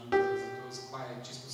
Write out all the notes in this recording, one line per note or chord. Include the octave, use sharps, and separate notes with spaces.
G4